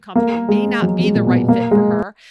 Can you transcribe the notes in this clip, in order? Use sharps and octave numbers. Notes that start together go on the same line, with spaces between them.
A#3
G#3
F#3
F#3
G#3
A#2
B2
A#3
G#3